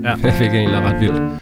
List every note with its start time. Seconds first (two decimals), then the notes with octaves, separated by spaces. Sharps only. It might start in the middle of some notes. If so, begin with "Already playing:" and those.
Already playing: A2 A3 C4 F4
0.24 F3
0.65 D#2 D#3 F3 A#3 D4 A4
1.07 D3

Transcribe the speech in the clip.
Ja. det er egentlig ret vildt.